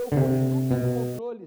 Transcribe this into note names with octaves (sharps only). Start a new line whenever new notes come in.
D3
C3
B2